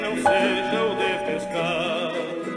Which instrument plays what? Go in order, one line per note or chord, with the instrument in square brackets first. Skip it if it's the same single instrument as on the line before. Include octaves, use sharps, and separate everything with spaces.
[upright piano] D5 G#5 F#6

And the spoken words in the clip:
não seja o de pescar.